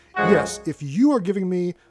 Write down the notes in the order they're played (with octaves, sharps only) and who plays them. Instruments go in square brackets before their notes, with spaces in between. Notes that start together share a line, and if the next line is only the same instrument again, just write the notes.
[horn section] F#2 D3 F3 G#3 F#4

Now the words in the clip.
yes, if you are giving me